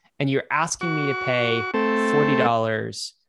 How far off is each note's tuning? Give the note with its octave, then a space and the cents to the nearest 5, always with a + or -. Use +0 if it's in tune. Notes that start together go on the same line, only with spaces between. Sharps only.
F#4 +0 C#6 +40
A3 +0 C4 +0 A4 +0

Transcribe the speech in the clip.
And you're asking me to pay $40